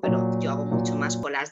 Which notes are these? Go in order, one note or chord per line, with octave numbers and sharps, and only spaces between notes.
A#2 F#3
A#2 F#3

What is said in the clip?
pero yo hago mucho más collage